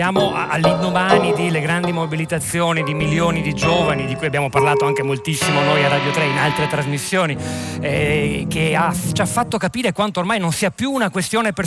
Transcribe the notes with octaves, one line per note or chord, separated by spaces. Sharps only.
D2 G#5
A#3 C#4 D#4 D5
E2 G#3 B3 F5 B5 C#6
F3
G#4 C5 C#5
C#2 G3 A4
E3 G#3 G4 G#4 C#5 E5 E7
G#4 A#5
F#3 D4 E4
G2 D#3 B3
C#2 G#2 E3
F3 F#3
G2 A#2 D#3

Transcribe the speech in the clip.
Siamo all'indomani delle grandi mobilitazioni di milioni di giovani, di cui abbiamo parlato anche moltissimo noi a Radio 3 in altre trasmissioni, eh, che ha- ci ha fatto capire quanto ormai non sia più una questione per